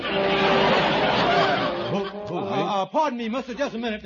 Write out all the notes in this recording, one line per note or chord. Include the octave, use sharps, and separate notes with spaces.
G3
G#3
G3
F3
G3
G#3
G3